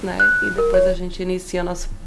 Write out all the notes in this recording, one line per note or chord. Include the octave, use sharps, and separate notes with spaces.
F#6
A#4
C#5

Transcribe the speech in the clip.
né, e depois a gente inicia nosso